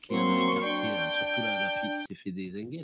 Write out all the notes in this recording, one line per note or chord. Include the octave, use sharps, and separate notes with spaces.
F#3 A#3 C4 C6 C#6
D4 G5